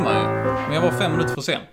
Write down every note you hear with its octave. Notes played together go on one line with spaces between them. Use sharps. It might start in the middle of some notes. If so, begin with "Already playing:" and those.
Already playing: A2 G3 C4
A1
C4
B2
B2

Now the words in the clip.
man ju. Men jag var fem minuter för sen.